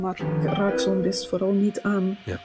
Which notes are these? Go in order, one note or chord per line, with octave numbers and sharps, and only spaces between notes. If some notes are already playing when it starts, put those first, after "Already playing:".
D3 D#3 F3 C#4 G4 B4
D5 F#5 G5
C4 E4 A#4 B4